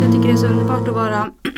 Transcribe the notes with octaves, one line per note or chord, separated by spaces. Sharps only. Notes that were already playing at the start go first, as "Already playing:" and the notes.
Already playing: A2 F3 A#3 E4